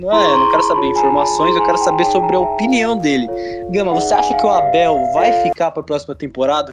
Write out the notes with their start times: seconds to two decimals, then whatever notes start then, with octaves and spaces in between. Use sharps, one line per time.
0.12 E4 G#4 C5 A#5 C6
0.25 C#6
0.33 A#5 C6
0.54 A5 B5
0.75 D4 F4 G#4 C#5 A5 B5
0.96 G#5 A#5
1.17 A5 B5
1.38 E4 G#4 C5 A#5 C6
1.59 G#5 A#5
1.81 G5 A5
2.01 D#4 G#4 C#5 G5 A5
2.22 G#5 A#5
2.43 E5
2.64 F4 A#4 D5 F5
3.28 F4 A4 C#5
3.91 D#4 G#4 B4 D5 E5 F#5
4.12 F#5 G#5
4.33 F5
4.54 G4 B4 D5 F5
4.66 E5
4.75 F5
4.96 E5
5.17 F4 A4 C#5 F5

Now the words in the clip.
Não é, não quero saber informações, eu quero saber sobre a opinião dele. Gama, você acha que o Abel vai ficar para a próxima temporada?